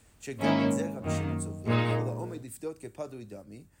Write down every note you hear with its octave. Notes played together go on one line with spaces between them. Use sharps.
G#2 D#3 A#3 C#4 E4
F#2 D#3 A#3
A#2 G#3 D#4